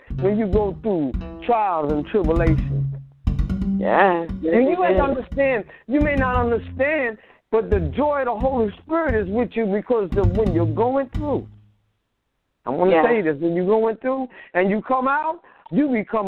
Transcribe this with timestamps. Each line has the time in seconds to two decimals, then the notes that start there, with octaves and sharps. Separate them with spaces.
0.10 C#3
0.18 C3
0.53 D#3
1.14 F3
1.21 E3
1.89 E3
2.24 E3
2.36 D3
2.47 C#3
2.58 C#3
3.27 D3
3.39 D#3
3.49 F#3
3.61 G3
4.29 F#3
4.97 E3
5.32 D#3
6.01 A2
6.17 F#2
6.34 F2
7.72 E2
8.40 F2
9.09 F2
10.12 A2
10.23 G#2
10.35 G#2
10.46 A2
11.14 G#2